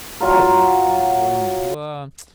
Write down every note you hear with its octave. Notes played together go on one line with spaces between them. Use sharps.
F#3 F4 A#4